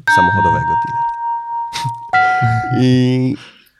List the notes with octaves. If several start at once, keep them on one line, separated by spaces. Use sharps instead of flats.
A#5 G6
F#5 F6 B6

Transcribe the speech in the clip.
Samochodowego dealera. I